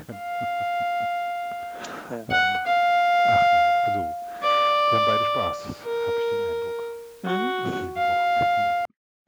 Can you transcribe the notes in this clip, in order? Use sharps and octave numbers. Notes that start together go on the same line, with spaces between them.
F5
F#5
F5
D5
A#4
F#4
F5